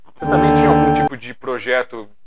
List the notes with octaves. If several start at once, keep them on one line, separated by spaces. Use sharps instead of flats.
D#2 D3 G5